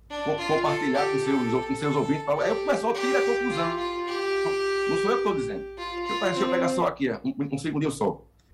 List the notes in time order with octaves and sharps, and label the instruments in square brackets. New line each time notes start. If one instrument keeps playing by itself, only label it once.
[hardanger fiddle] D4
F4
A4
G4
A4
A4
G4
G4
F4
F4
G4
F4
F4
C4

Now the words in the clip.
co compartilhar com seus, com seus ouvintes? Aí o pessoal tira a conclusão. Não sou eu que estou dizendo. Deixa eu, deixa eu, pegar só aqui, um, um segundinho só.